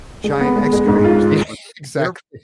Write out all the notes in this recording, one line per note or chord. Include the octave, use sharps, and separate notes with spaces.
G#3
B3
G#3
G#3
G#2
F4